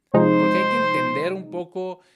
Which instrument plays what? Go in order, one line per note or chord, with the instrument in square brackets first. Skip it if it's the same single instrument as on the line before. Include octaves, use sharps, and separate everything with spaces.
[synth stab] C3 F3 G#3 D#4 [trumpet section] C5